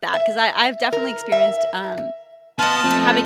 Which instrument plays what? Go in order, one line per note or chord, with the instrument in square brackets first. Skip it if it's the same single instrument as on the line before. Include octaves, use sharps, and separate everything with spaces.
[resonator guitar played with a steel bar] E5
A#4
E5
[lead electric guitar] B3 [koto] F4 D#5 [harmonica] A5
[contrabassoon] F2 [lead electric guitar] A3